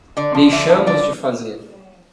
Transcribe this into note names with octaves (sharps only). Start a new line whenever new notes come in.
D3 D5
F3
D3 E5
F3
D3 D5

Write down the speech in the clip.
deixamos de fazer